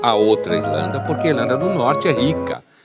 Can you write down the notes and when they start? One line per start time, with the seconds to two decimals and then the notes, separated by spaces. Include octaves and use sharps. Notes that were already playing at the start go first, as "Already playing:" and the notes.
Already playing: G#4
0.12 B4
0.21 G#3
0.31 B4
0.50 G#2 D#5
0.64 F5
0.78 F#3 F#5
0.91 F5
1.05 B3 F#5
1.19 D#5
1.33 C#3 C#5
1.47 D#5
1.61 F4 C#5
1.89 G#3
2.16 F2 B4